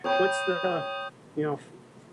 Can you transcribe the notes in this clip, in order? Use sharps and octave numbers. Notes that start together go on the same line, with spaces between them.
C#5 G5 B5 C#6 D#6 G6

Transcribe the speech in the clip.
What's the, you know,